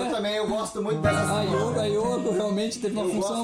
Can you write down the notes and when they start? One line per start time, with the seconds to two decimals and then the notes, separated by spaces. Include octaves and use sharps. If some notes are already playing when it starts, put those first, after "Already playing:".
0.89 D#3
1.04 G2 C#3 E3 D#5 F5 F#5
1.53 C5
2.01 F#3 G#3 D#5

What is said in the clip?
Eu também, eu gosto muito dessa A Yoko, a senhora. Yoko realmente teve uma Eu função.